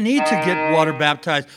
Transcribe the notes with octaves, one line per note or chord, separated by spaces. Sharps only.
D#3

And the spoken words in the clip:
need to get water baptized,